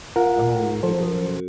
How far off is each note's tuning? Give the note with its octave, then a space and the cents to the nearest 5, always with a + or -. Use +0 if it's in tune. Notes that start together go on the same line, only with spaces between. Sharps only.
F4 +0 A#4 +0 F#5 -25
F3 +0 A4 +0 C5 +15